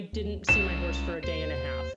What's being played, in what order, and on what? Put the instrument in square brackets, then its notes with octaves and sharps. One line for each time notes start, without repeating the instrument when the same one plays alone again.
[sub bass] D#2
[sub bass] C2 [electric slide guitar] C#4 F4 [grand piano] E7
[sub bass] D#2 [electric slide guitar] C5